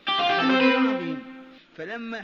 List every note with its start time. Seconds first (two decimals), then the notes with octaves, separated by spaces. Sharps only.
0.08 G4
0.19 F4
0.29 G4
0.39 C4 A4
0.50 C5
0.60 B4